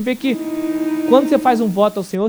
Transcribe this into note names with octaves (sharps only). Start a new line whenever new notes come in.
D#4 E4